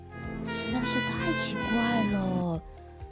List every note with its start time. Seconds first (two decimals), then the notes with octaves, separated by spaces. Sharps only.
0.11 C3 E3 A3 G#4
0.47 A#4
0.83 B4
1.19 C5
1.55 C3 E3 G3 B3 D4 B4